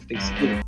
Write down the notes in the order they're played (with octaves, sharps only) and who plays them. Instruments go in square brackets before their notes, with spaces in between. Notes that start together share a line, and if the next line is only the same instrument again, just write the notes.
[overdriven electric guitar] G2
G2
G#2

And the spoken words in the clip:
tu tem que seguir, né?